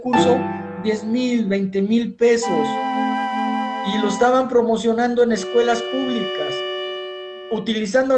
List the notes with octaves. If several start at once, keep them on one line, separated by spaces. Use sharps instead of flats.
G2 E3 F3 G5 A5
A3 C4 G5 B5
F#4 D5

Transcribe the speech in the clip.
curso? 10 mil, 20 mil pesos. Y lo estaban promocionando en escuelas públicas, utilizando